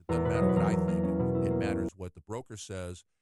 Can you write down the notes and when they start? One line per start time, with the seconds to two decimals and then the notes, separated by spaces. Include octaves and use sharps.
0.09 E2 A#4
0.25 B2 B4
0.35 D#5
0.40 F#3 C#5
0.49 B4
0.56 E2 A#4
0.72 E2
0.87 A#3 A#4
1.03 C#4
1.19 B2
1.35 E4
1.50 A#3
1.66 C#4